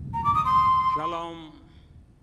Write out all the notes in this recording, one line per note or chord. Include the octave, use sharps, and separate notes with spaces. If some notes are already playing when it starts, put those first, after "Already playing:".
A#5
D6
D#6
C6